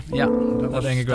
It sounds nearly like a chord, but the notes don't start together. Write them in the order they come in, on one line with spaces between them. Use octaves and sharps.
B4 A#3 D4 A4 C4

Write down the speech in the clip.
Ja, dat, was, denk ik wel.